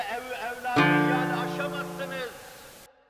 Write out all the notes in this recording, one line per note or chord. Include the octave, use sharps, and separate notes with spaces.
D3 F3